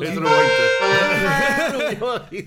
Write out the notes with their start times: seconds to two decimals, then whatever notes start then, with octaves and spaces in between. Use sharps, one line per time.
0.26 A#4 C5
0.81 G3 A#4 D5
1.03 D4
1.25 C#4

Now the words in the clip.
Det tror jag inte. Det tror jag inte.